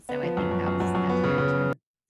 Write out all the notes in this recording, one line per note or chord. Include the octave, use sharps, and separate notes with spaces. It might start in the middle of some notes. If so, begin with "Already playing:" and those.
B3
F3
F#2
F#2
F#2
F#2
F#2
B3
C#3
C#3